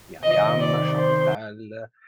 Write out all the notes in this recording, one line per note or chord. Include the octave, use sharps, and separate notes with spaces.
C3 D#3 D#5
D5
C5